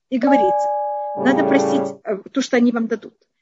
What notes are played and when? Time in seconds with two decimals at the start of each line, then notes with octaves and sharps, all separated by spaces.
0.23 D5 G#5
1.17 A2 C#3 G3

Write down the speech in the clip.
И говорится, надо просить э, то, что они вам дадут.